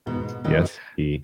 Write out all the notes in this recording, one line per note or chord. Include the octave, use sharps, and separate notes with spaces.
G#2 B2
B2 D#3 F#3 B3 D#4